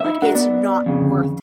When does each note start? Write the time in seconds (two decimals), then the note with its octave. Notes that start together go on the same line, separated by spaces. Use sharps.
0.01 D#4 E5
0.22 D4 F#4 A#4 F#5
0.35 B3 D5
0.86 F2 C#3
1.02 D3